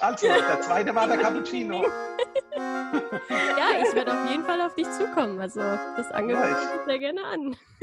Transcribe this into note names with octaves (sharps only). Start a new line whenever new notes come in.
D#5
C#4 F4 G#4 C#5
C5
C#5
A#4
A#4
C4 D#4 G#4
A#3 F4 G#4
C4 F#4
F5
A#4
C5
C#4 F#4 D#5
F5
C#5
C4 F#4 D#5
C#5
C4 F4 G#4 F#5
C5
C#5
C#4 F4 G#4 C5
F5
D#5
C#4 F4 G#4 C#5
C5
C#5